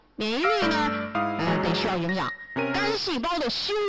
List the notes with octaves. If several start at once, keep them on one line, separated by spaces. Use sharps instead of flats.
F5 E6 F6 A#6 D7
G2 A3 D5 G6
G#2 E4 F5 D#6
A#1 E2 F#3 G#3
A#6
C3 C#4 A#4 D#7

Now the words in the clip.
免疫力呢？嗯，得需要营养。肝细胞的修